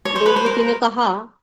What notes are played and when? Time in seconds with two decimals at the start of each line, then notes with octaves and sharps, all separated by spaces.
0.05 C#5
0.16 C5
0.26 B4
0.36 C5
0.46 A#4